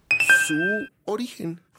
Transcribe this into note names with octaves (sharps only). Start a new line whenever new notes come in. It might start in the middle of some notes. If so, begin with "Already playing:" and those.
D#7
E7
G6